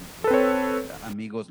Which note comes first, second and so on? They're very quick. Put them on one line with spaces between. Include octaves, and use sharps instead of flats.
A4 B4 C4 C#5